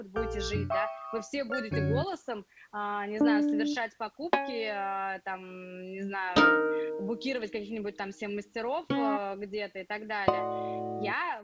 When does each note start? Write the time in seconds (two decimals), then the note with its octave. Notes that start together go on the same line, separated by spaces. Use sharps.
0.16 A#1 G4 A4 F5 D6 G6
0.53 F#2 C3 D4
0.70 E5 G5 C#6 D#6
1.50 C#5 F6 A6
1.71 F#2 D3 C#4 F#4 C#5 G#6
3.21 D4
4.33 C#4
6.36 D#4 A#4
8.90 C#4
10.28 A2 F#4 D5 D#5 F#5 C6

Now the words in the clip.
вот будете жить, да, вы все будете голосом, а, не знаю, совершать покупки, а, там, не знаю, букировать каких-нибудь там всем мастеров а, где-то и так далее. Я,